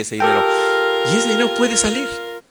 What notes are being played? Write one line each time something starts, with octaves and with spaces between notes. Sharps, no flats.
F4 G4 A4 A#4 G5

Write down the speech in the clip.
ese dinero. Y ese dinero puede salir.